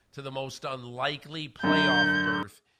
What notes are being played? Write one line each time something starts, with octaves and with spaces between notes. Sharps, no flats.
F#2 D3 G6